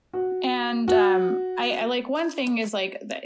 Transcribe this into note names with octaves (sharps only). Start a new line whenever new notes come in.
F#4
F#4